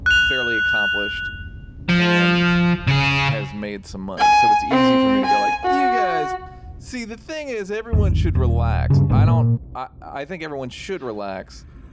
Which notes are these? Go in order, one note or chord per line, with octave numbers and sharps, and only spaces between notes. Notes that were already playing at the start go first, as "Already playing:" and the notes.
F#6 F7
F3
C#3 G#4
G#5
C4
G#5
F#4
G1 D#2
D#1
G2 C#3
G1 G#2 B2
A#2